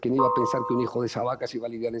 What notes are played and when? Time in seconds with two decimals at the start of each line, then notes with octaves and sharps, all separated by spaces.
0.18 B4 A#5 C6 C#6 D#6